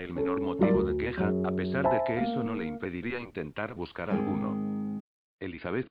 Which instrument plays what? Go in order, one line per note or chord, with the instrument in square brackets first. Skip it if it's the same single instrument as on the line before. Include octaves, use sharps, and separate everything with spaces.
[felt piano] C#4 A4
F#3 G3 F4 A#4 D5
D2
F#2 G#4
C5 E5 G#5 A5 B5
A#3 F5
[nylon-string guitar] G#2 D#3 G#3 A#3 C4 G#5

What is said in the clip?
el menor motivo de queja, a pesar de que eso no le impediría intentar buscar alguno. Elizabeth